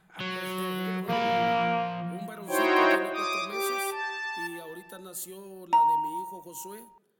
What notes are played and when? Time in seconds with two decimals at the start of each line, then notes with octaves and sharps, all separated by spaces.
0.21 F#3
1.09 F3 A#3 B5
2.48 D#4 E4 F#4 C5 C#5 G5
3.14 D6 D#6
3.50 G4 D6
3.91 A5
5.73 A#5